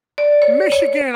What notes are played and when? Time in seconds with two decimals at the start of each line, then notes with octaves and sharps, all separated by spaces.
0.18 D5
0.42 C#5
0.72 C#5